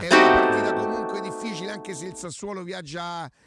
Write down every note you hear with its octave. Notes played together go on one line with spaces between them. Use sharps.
A3 B3 C4 D#4 F#4 G4